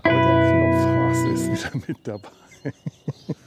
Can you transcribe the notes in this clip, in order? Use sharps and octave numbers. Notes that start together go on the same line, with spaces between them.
F#2 B2 E4 B4